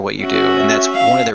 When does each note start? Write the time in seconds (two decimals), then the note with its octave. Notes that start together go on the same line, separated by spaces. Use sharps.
0.23 C#4 F#4 E5
0.93 F5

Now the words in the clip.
what you do. And that's one of the